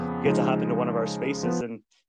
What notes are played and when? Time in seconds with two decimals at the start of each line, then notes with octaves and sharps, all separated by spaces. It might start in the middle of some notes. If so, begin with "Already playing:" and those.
Already playing: F2 C#3 F3 B3
0.25 C#3 F3 G#3 D#4
1.43 F3 B3